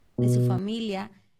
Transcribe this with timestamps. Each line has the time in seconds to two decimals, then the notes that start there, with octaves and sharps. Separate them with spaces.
0.18 B2